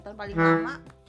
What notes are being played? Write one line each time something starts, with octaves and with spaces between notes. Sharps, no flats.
E3